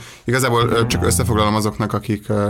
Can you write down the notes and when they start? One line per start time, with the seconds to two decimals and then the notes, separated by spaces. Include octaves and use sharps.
0.62 B2
0.72 A#2
0.81 B2
0.91 F2